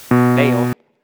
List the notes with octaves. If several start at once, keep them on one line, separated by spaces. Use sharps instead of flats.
B2